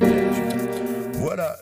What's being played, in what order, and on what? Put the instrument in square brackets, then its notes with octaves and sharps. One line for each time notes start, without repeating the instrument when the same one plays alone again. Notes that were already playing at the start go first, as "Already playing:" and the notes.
[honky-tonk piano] B2 G3 A#3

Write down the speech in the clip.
meilleurs résultats. Voilà,